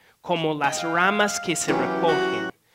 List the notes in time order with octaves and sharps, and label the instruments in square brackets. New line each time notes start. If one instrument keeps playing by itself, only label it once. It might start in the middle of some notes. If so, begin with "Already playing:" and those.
[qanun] D#5 G5
[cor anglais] F5
[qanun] E3 F#3 C#4 [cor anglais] G4
[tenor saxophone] F#4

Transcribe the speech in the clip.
como las ramas que se recogen